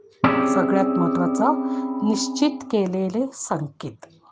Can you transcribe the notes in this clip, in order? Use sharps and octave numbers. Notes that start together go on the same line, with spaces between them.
C4 C#4 E4 G4 G#4 D5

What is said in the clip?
सगळ्यात महत्त्वाचं निश्चित केलेले संकेत.